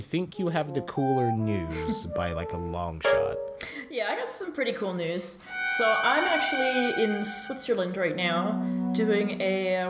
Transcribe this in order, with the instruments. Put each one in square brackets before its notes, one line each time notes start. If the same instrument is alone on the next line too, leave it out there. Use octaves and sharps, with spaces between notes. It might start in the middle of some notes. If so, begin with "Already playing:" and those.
[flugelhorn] G#4
F3
G5
E4
A4
D5
A4
[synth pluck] G#4 A#4 C#5 D5
[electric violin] F#5 G5
[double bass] F#3 B3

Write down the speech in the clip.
think you have the cooler news by like a long shot. Yeah, I got some pretty cool news. So I'm actually in Switzerland right now doing a